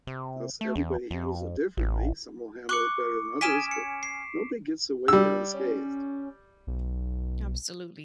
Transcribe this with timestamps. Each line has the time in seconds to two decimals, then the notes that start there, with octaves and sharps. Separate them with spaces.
0.07 C3
0.61 A3
0.76 E2
1.11 F2
1.77 A1
2.69 C#6 D6 F#6 C#7
3.41 C#4 G#5 D#6 B6 D7 E7
3.71 C#7
4.03 C7
5.08 G3 D4 E6
5.54 C#4
6.67 B1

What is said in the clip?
Thus, everybody handles it differently. Some will handle it better than others but nobody gets away unscathed. Absolutely.